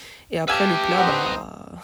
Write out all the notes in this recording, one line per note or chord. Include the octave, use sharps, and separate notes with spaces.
G4 B4 E5 F5 G#5 A5
C4 D#4 C5 F#5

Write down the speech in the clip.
Et après, le plat, bah,